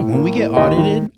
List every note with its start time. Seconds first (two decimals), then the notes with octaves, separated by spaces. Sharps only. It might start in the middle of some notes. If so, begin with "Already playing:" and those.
Already playing: A2
0.14 A#3
0.36 A2
0.57 D#2 D#5
0.78 D#3